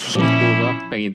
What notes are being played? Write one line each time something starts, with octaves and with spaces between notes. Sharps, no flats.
A#2 F3 C#4 E4 D6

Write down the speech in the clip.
hét múlva megint